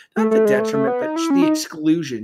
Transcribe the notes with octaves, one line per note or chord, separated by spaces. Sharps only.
A3
A3
G#3
A3
A3
B3
D#4
E4
C#4
D#4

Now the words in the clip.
not the detriment, but the exclusion.